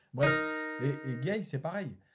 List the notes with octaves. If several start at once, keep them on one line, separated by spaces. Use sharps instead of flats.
D#4 A#4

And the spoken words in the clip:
Bref. Et, Gay, c'est pareil.